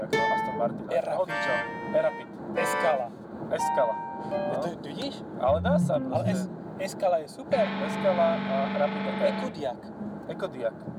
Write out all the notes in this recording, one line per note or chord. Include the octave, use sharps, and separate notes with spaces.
A4
D5 F5 A5 A#5 C#6 G6
A#4
A4 B4 C5 D5 F#5 B5
G5 A#5
D5 F#5
F2
F3
C#3
C4
A#2
F#3
G3 A3